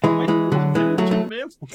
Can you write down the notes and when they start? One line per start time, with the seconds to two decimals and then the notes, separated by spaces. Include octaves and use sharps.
0.04 E3 G#3
0.28 E3 G#3
0.52 D3 F#3
0.75 E3 G#3
0.98 F#3 A3
1.11 A3